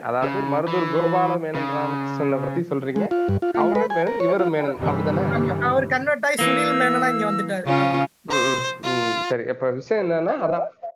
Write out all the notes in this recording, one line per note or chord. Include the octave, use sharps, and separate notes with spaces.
C#3
E3
C#3
G#3
F4
G2
F4
F4
B4
G#5
A#4
C#5
F4
G1 G2 C3 D#3 E3 G3
E3 A#3 E6
C#3 C#4 F4
C5
F4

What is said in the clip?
அதாவது மருதூர் கோபால மேனன் ராமகிருஷ்ணனை பத்தி சொல்றீங்க. அவரும் மேனன் இவரும் மேனன் அப்படிதானே அவர் கன்வெர்ட் ஆகி சுனில் மேனனா இங்க வந்துட்டாரு. அவ்வளவுதான். சரி இப்ப விஷயம் என்னன்னா அதான்